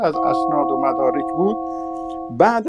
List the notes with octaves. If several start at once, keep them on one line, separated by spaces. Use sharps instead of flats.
E4 C5 F5 F#5 C#6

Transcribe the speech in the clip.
از اسناد و مدارک بود بعد